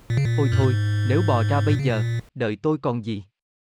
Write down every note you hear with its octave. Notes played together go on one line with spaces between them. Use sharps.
A#2
C#3
A#2
F#2
G#2
A#2
C#3
A#2